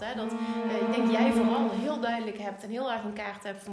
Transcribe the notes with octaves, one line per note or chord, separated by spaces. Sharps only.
A3 A#3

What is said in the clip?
Hè? Dat uh, ik denk jij vooral heel duidelijk hebt en heel erg in kaart hebt van